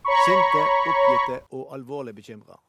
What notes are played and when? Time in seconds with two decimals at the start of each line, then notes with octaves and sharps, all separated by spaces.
0.05 C#5 A#5 B5 C#6